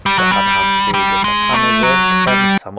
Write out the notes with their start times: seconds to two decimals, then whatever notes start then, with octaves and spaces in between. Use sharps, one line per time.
0.06 G3
0.18 F#3
0.31 G3
0.94 G3
1.24 G#3
1.54 A3
1.83 F#3
2.27 G3